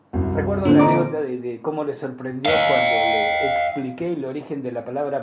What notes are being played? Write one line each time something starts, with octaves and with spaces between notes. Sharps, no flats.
C2 F#2
A#2 D3 C4 D4
D#5 A#5 D6
D#5 F5